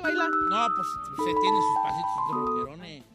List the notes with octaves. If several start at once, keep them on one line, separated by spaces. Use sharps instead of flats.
D#4 G4 F#6
E6
E6
E6
D#6
D#4 A4 B5
B5
A5
G5
A5
B5
C6
B3 F#4 A4 D#6
D#6